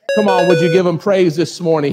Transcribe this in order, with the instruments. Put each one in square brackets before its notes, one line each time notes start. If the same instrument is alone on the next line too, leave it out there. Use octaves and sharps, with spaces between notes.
[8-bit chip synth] C#5
B4
C#5
B4